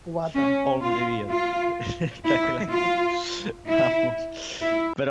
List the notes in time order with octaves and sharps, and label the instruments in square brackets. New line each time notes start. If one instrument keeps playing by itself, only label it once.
[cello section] C#4
F4
F4
E4
F4
E4
E4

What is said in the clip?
cubata. All me the beer. Está claro. vamos. Pero